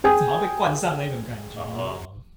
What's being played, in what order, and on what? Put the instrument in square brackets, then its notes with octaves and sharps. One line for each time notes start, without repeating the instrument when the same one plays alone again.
[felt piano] G#4 G5 G#5 D#6